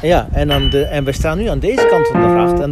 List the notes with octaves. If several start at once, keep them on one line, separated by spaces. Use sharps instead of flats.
F#7
A#4
F3